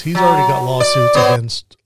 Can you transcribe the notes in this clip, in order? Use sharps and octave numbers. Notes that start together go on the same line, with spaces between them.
F#3
D5
B3 C5 C#5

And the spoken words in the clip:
He's already got lawsuits against